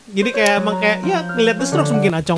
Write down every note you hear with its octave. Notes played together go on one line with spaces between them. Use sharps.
C5
C#5
F#3
A#5
F3
G6
F6
C#4
D3
F#5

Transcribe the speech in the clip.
Jadi kayak emang kayak ya ngeliat The Strokes mungkin acong.